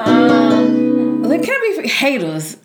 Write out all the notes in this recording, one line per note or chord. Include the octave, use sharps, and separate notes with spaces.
C#3 B3 D#4 F#4 B4
G#4 C#5
B4 D#5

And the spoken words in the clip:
Um, hmm. like, can I be haters?